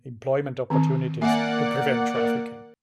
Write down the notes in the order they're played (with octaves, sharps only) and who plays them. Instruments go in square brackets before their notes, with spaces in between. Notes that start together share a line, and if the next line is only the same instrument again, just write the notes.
[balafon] D#3 C4
[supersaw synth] A#3 D5 F#5 [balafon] E5 G#5
[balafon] A#4